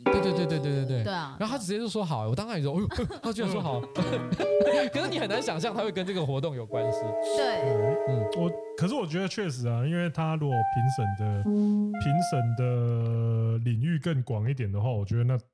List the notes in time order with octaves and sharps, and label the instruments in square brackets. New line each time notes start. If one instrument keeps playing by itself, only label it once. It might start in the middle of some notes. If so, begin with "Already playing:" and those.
[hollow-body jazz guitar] C#4 G4 B4
[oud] C#3
B2 E3 D#4
G#4 D5
C3 E4
A4
D#2
[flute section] D#4 G#4 A4 E5
[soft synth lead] G5
G#3
F5